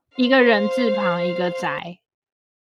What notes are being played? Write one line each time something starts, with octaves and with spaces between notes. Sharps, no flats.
C5 F5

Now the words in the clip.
一个人字旁一个宅。